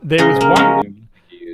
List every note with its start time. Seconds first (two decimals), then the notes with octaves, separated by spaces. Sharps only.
0.18 C#3 F#3 G#4 D#5
0.41 A#3
0.56 F3 F#3 G#3 A#3 C#4